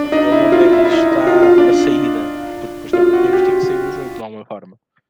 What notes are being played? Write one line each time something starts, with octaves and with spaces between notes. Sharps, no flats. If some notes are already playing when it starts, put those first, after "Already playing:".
Already playing: D4
D#4
E4
F4
E4
E4
D#4
D#4
F4
F4
D4
F4
F#4
G4